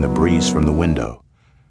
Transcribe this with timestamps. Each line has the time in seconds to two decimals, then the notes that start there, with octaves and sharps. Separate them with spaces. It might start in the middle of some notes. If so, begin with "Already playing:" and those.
Already playing: F#1 F#2 F#3 B3 E4
0.63 E2 E3 D4